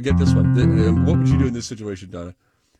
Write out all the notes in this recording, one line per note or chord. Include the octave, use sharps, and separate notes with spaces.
F2
C3
C3
F2 E3
F2
C3
C3
E2